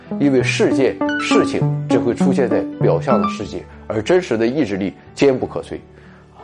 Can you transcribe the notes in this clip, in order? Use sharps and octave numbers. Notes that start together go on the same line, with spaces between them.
G#3
B2
D4
D4
F#6
E6
C#4 D6
D3
C#4
F#3
D4
D3
G#3 E6
D6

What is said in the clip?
因为世界事情只会出现在表象的世界，而真实的意志力坚不可摧。